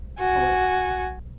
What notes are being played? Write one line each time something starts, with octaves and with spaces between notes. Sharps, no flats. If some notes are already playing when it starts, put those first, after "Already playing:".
F#4 G#5